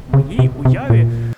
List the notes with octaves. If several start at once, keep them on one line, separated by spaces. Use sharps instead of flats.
C#3
C3
C3
A#2